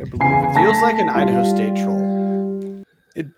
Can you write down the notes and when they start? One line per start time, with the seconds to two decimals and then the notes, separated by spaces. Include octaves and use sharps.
0.20 E2 C#3 G#5 C7
0.56 A3 A5 A#6 B6
1.15 G3 F4